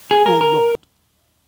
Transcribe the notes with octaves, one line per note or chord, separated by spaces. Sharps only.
G#4
A#4
A#4